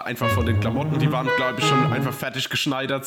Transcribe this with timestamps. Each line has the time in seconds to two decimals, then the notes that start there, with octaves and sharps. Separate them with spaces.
0.22 A#2 C#5
0.31 G2
0.40 E2
0.48 G2
0.57 G#2
0.66 A#2
0.74 C#3
0.83 D#3
1.27 B4
1.61 D#3 G#4
1.71 C#3
1.79 D#3
1.88 A#2
1.97 C#3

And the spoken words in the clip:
Einfach von den Klamotten, mhm. die waren, glaube ich, schon einfach fertig geschneidert.